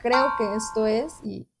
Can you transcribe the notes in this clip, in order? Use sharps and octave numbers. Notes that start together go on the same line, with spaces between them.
A5 A#5 C6 C#6 F6 G6